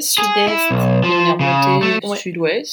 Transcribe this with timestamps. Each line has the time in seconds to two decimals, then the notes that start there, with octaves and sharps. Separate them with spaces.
0.18 G#4
0.48 E4
0.71 B1
1.04 F3
1.41 C#3
1.83 A3